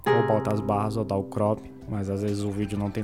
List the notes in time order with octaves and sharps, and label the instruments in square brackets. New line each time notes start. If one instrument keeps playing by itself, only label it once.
[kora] C3 G#4 A#4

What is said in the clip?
Ou bota as barras ou dá o crop, mas às vezes o vídeo não tem